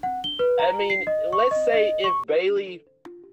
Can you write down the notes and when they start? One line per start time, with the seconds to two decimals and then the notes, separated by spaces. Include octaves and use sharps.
0.03 F#5
0.24 G7
0.39 B4
0.59 A#5
0.90 C7
1.07 D#5
1.33 C#6
1.51 D#5
1.73 D#5
2.04 C#6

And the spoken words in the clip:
I mean, let's say if Bayley